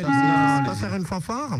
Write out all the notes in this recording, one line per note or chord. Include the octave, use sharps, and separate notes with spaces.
C#4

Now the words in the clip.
allez-y. On peut faire une fanfare?